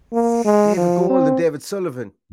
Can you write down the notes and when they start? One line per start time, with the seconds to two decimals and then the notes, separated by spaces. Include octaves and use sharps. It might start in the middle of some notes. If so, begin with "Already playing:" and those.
0.12 A#3
0.44 G#3
0.76 F3
1.09 C4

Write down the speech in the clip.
David Gold and David Sullivan